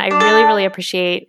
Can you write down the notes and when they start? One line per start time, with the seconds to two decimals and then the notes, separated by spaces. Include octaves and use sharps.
0.11 D4
0.20 A4